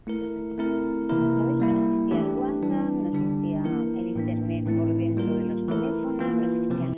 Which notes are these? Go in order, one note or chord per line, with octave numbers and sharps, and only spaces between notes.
A3 E4 A#4
A3 C4 E4 A#4
C3 E3 A#3 E4 A#4
G3 A#3 E4
E3 A3 D4 G4
E3 G3 D4
D3 G3 D4
E3 A#3 E4 A#4
A2 E3 A#3 D4
A2 E3 A3 C4 E4
G3 A#3 F4 A#4
E3 A3 E4 A#4
E3 A#3 F4
C3 F3 C4